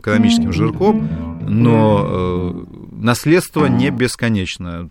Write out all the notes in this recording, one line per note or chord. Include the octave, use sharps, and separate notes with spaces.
A#3
E2
D#3
E1
A3
D#2
E2
G#1
D3
D2
B1
F2
F#2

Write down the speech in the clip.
экономическим жирком, но э, наследство не бесконечно.